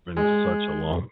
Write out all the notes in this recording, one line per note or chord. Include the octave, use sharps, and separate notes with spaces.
G#3